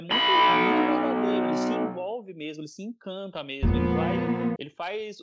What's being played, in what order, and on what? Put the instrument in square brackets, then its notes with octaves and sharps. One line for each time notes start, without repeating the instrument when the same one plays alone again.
[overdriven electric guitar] B1 B5
[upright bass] E2 G#3 [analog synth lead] A#2 [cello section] F3 A#3 B3